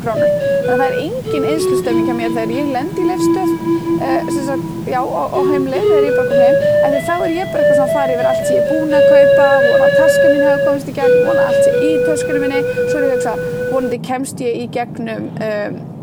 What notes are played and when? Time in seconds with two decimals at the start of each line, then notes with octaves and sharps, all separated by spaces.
0.08 E5
0.15 D5
0.39 C#5
0.62 B4
1.25 A4
1.57 F#4
1.83 F#4
1.89 E4
2.20 E4
2.51 E4
5.35 F#4
5.73 F#4
5.81 G#4
6.06 B4
6.29 C#5
6.60 D5
6.92 E5
7.23 E5
7.55 D5
7.86 E5
8.18 E5
8.41 D5
8.65 C#5
8.88 C#5
11.01 B4
11.25 C#5
11.48 C#5
11.72 B4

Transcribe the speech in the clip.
krónur. Þannig að það er engin eðslustemming hjá mér þegar ég lend í leifstöð uh, sagt, já, og, og heimlið þegar ég bara komin heim. Þá er ég bara eitthvað svona að fara yfir allt sem ég er búin að kaupa, vona að taska mín hafa komist í gegn, vona allt sem í töskunum minni. Svo er ég að hugsa, vonandi kemst ég í gegnum um,